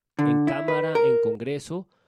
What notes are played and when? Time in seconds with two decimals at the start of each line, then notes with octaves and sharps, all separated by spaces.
0.19 D3
0.47 E4
0.68 B4
0.95 A#4